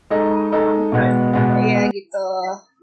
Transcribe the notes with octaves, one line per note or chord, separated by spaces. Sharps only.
G#3 D#4 A4 D#5
G#3 D#4 A4 D#5
B2 G#3 B3
B2 G#3 B3
G#3 B3